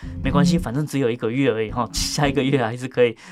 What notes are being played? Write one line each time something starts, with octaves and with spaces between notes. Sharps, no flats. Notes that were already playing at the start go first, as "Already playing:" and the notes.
F2
E3
G3
F3
A3
C#4
C#4
C#4
A#3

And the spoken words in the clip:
没关系，反正只有一个月而已哈， 下一个月还是可以，